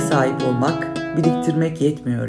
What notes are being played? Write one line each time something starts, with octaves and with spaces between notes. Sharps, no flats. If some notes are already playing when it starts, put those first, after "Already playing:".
Already playing: C#3 E3 E4
C#4
C#4
E4
E4
B3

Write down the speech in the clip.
sahip olmak, biriktirmek yetmiyor